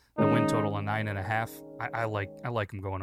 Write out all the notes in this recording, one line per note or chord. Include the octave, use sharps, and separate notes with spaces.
D#3 G#3 C#4 D#4